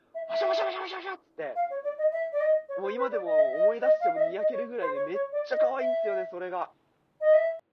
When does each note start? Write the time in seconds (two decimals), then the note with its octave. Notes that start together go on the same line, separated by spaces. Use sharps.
0.15 E5
0.28 E5
1.56 F5
1.70 C#5
1.84 D5
1.98 D#5
2.12 E5
2.33 D5
2.40 D#5
2.69 C#5
2.82 C5
2.97 B4
3.11 D5
3.25 D#5
3.39 E5
3.53 D#5
3.82 D#5
4.01 F5
4.15 D#5
4.20 E5
4.38 D#5
4.52 C#5
4.81 C5
4.95 C#5
5.14 C#5
5.32 D5
5.51 D#5
5.80 E5
7.21 D#5
7.34 E5